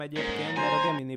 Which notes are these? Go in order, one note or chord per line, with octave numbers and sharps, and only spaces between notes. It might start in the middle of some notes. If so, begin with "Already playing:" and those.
G#2 A#3 C#4 A#4
D2 D#3 F#3 C5 G#5 A#5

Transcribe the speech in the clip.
egyébként, mert a Gemini